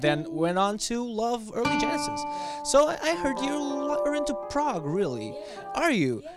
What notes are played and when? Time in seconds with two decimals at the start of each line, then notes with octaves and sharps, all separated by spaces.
0.05 E4
1.65 D4
3.12 F3
3.36 G3
3.70 D5
4.42 G#4
5.56 G4